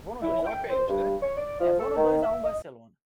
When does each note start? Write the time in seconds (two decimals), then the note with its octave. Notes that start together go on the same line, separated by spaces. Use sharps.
0.22 E4
0.45 G5
0.69 C5
0.88 G2
1.22 C#5
1.37 D5
1.59 F3
1.79 A4
1.96 D#3
2.22 E5
2.44 D#5